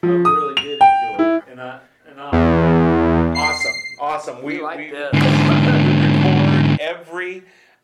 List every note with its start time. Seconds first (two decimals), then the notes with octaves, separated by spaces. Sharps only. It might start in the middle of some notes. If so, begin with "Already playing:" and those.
0.03 F3
0.25 D#6
0.57 F7
0.81 G5
1.19 E4
2.32 E2
3.35 C7
5.13 G#2 D3